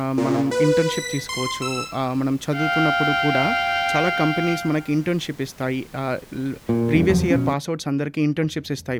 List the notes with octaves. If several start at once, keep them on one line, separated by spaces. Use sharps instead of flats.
A#2
B4
B6
C6
E6
F5 G5
A#2
E2 G2
F#1 E2 F3 F#3
B2 C#4